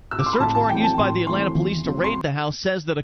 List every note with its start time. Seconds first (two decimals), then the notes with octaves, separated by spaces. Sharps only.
0.11 E6
0.19 D6
0.26 C6
0.33 B5
0.40 A2 A5
0.55 A5
0.69 E3 A3 C4 G5
0.84 A5
0.98 A2 C6
1.26 E3 A3 C4 C6
1.55 E2
1.84 C3 F#3 C4
2.04 C6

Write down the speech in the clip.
The search warrant used by the Atlanta police to raid the house says that a